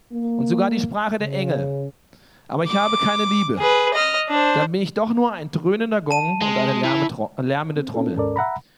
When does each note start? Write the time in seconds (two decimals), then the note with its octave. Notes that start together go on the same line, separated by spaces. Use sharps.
0.12 A#3
1.20 C#3
2.68 D6
3.59 G#4 B4
3.93 D#5 F6
4.29 D4 C5
6.11 A5 D#7
6.42 G#3
6.84 E3
7.76 C4
7.94 C4 C#4 D#4 F4 A4
8.15 D#2 G#2 C#4 A4 A#4 D5
8.36 E5 F#5 A#5 B5